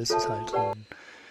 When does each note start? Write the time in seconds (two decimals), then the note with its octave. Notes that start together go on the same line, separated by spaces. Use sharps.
0.10 F4 A4 C#5 E5 A5
0.53 G4 B4 D5 F#5 A5